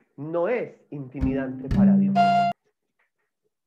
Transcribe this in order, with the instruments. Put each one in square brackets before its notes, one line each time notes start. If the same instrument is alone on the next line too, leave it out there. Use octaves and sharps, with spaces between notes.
[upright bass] D3 C4
C#3 G3
[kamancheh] F5